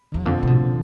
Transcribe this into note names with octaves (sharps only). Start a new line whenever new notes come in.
E2
F2 D3 F3 C4
C3
B2